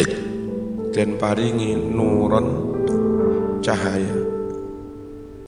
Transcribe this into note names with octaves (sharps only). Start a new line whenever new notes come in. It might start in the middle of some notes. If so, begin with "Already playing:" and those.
Already playing: A2 G3
A2
G3 B4
A2 A4
A2 B4
B2 A4
E2 A4
E2 B4
B2 B4
E2
G4
A3
G2 A4
G2
G2
G2 A4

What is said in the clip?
den paringi nuron cahaya.